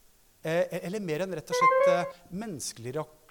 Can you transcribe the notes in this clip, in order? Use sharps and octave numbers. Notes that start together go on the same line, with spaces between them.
B4
C6
C5
C#5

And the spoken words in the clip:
Eh, eller mer enn rett og slett eh, menneskelige